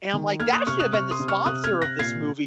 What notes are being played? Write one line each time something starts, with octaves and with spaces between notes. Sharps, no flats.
D#3
A#3 F6 G#6
D#6 F#6
C3 C#6 F6
D#6 F#6
C3 C#6 F6
C6 D#6
C3
C#6 F6
C3 D#6 F#6
F6 G#6
C3
F#6 A#6
A#2 G#6 C7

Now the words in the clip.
and I'm like, "That should have been the sponsor of this movie.